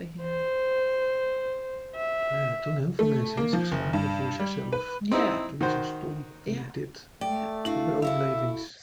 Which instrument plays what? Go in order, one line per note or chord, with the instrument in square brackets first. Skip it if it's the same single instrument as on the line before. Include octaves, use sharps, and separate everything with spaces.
[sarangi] C5
E5
[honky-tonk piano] A3
A#3
F3
F#1
G2
G3
B4
[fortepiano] C4 D#4 E4
D#3 F#4 C5
[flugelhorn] A3 [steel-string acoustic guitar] D5 [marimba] G5
[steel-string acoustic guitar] D4 F#4 F5 [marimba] E4
[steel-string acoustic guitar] E4 F#4 A4 [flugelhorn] E5 [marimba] F5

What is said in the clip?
ik. Ja. Maar ja, dat doen heel veel mensen, hè, zich schamen voor zichzelf. Ja, Doe niet zo stom, doe Ja. dit. ja, Dat is ook weer overlevings.